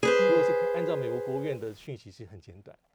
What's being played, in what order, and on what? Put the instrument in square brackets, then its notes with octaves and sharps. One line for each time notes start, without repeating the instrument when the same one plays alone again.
[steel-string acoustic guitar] G#4 B4 C5